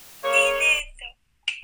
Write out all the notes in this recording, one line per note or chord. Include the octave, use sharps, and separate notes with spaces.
C#3 A#3 C#5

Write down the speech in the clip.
dinero.